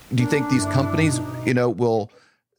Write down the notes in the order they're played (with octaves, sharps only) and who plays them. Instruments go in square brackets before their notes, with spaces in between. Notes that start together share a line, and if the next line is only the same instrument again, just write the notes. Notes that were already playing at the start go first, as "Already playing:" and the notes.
[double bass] A#3 C#4 [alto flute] D4
[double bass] G1 E4
B2 D#4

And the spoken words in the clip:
Do you think these companies, you know, will